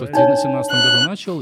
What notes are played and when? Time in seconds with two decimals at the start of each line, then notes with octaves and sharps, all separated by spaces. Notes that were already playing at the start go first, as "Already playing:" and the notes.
0.13 D4 D#4 C#5
0.70 F#6